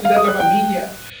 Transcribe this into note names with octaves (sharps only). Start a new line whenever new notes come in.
F5
D#6
F#6
G5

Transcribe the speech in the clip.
cuidar la familia,